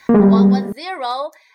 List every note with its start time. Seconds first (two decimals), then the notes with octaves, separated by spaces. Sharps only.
0.09 A#3
0.14 G#3
0.20 G3